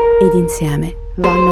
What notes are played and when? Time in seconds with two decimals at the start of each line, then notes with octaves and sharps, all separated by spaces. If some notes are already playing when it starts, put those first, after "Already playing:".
Already playing: A#4
1.24 C5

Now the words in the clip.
ed insieme vanno